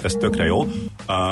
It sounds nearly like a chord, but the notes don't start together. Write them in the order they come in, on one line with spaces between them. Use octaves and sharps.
G3 A#4 G#3 F3 A#3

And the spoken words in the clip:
ez tökre jó. Uh,